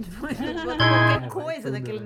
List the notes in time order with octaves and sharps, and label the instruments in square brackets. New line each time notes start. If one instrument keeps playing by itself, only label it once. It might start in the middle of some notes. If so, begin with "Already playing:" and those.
[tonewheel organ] A#2 C6 G#6 [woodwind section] D#4 E4 G#4